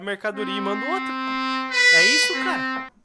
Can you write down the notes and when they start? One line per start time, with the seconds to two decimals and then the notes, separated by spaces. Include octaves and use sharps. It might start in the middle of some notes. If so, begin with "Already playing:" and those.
0.33 C4
1.71 B4
2.35 C4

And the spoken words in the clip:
mercadoria e mando outra. É isso, cara.